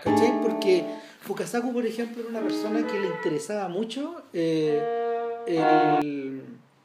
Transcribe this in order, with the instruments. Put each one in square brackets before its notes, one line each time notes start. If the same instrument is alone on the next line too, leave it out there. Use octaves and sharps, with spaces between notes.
[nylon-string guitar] A3 D4 D#4 G4 G#4
[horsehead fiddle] D#4 G#4
A4 B4
[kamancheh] A#3
[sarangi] D#3 [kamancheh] F4 F#4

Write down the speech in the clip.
¿Cachai? Porque Fukasaku, por ejemplo, era una persona que le interesaba mucho eh, el-